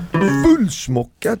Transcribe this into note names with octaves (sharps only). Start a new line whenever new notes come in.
E3
G3
C#3